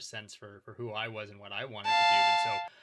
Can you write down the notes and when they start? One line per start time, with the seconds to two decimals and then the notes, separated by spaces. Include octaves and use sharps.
1.85 F5 A5